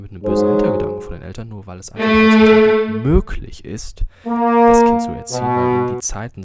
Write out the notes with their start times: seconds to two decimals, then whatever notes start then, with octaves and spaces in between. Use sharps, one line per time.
0.24 G#2 F#3 G#4 C5
1.99 A3
4.27 A#3
5.32 B2